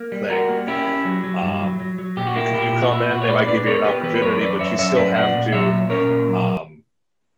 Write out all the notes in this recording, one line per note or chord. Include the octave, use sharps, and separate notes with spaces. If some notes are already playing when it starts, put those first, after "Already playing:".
Already playing: A#3
G3
G3 F#4 A#4
A#3
C#4 E4 G4
C#4
F#3
F#3
G2
F#3
F#3
F#3
A#2 G4
F#4
A#3 E4 G4
A#2 E4 G4
A#2
F#4
A#2 E4
A#2 F#4
C#5
A#2 B4 D5
D4 B4 D5
B3 A#4 C#5
B3 G4 B4
E3 G4 B4
B4
F#2 A#4 C#5
F#2 B4 D5
F#2 C#5 E5
F#2 C#5 E5
F#2 B4 D5
A#2 D5 F#5
A#2
F#3 C#5 E5
A#2
C#4 A#4 C#5
A#2
F#3